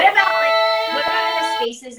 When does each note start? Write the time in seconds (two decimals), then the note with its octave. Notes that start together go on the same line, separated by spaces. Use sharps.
0.19 A4 E5
0.89 E4